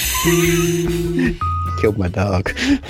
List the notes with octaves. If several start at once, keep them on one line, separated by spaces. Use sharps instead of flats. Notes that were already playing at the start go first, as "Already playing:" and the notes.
E3 E4 F4
F2 D#6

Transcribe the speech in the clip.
killed my dog.